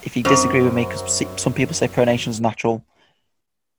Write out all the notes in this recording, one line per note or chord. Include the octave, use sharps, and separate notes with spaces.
F#2 C4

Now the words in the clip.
If you disagree with me, because some people say pronation is natural,